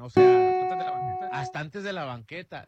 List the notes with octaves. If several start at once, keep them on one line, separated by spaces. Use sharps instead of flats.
F#4